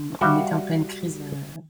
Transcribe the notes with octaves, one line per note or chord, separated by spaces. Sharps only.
G3 F#4 E5 F5 G5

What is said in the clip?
on était en pleine crise